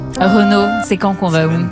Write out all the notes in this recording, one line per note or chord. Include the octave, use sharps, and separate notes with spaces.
F5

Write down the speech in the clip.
Renaud, c'est quand qu'on va où